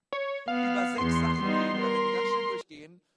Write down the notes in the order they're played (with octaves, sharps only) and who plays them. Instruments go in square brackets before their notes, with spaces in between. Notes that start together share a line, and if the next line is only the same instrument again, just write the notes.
[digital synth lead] C#5
[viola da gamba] B3 [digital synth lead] F5
[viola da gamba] E2 B3 [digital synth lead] C6
[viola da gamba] G3 B3 D#4
A#4